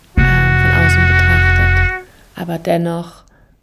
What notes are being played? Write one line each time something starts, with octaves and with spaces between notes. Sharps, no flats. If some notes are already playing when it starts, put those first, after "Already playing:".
F1 F#4